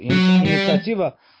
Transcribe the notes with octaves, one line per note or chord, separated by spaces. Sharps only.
F#3
G3